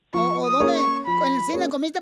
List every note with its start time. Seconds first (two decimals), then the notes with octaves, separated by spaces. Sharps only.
0.14 F3 C#6
0.45 D#6
0.60 A#3 C#4 G#4 C#5
0.75 C#6
1.06 F3 B5
1.53 A#3 C#4 G#4 C#5